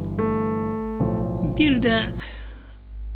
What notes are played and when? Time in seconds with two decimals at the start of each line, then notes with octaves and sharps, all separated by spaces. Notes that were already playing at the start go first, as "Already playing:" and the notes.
Already playing: G1 G2 E3
0.19 A3
1.00 B1 A2 F3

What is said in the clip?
Bir de